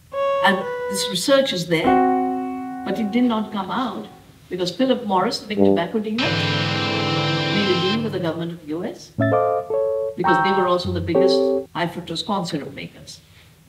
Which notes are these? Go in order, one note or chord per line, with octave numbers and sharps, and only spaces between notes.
C#5
B4
C4 F#4
G2
G#2 D3 E3 C4 B4
A2 C#4 E5 A6
A4 C5 D#5 F5 D6
A4 C#5
G5 A#5 C#6 E6 G6
F#2
C4 G4 A4 C#5